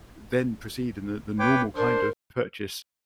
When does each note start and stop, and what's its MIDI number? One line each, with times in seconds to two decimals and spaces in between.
1.39 1.63 71
1.39 1.62 73
1.39 1.62 79
1.39 1.62 86
1.76 1.99 62
1.76 2.08 70
1.76 2.08 72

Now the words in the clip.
then proceed in the, the normal kind of purchase